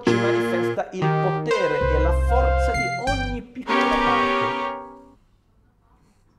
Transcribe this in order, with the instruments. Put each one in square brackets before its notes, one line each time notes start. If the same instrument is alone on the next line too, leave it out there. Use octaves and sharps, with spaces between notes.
[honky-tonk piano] A#2
[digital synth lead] D#3 [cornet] G4
[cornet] B4 [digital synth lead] C5
[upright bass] C2 F2
[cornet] F5
[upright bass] C3 F3 [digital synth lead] C7
[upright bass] G1 E3 [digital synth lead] G5
[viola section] B3 C#4 G4 A#4 C#5